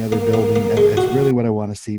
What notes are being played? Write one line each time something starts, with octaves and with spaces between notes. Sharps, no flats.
A#3
A#3
A#3
G#3
F#4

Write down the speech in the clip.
other building. That's that's really what I want to see.